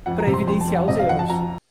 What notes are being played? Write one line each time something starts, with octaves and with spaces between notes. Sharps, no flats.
F2 F#5
A#5
C3
C6
F2 C6
A5
F2
F#5
C3 D#5
F5
F2 F#5
A5
F2 A#5